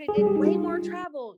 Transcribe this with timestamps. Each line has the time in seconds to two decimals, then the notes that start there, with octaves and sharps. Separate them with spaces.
0.08 G#4
0.18 G3
0.27 G4
0.36 D#4
0.45 F4